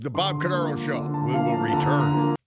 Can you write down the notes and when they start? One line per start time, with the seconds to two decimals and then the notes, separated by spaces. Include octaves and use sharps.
0.14 D3 C6
0.54 F3 A#3
0.94 D3
1.14 A5
1.33 F3 A#3 F5
1.48 A#5
1.53 A5
1.68 A5
1.73 D3 A#5
2.00 A#5
2.13 F3 A#3